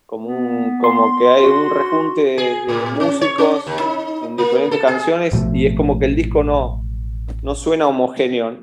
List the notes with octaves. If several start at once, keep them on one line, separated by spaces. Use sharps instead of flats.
B3
C6
F#4
G#4
A2
C#4
C#5
C#4
D#2
D#4
A#3
A4
G#4
A1 B2 F3 A3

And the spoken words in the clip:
Como, como que hay un rejunte de, músicos en diferentes canciones y es como que el disco no, no suena homogéneo,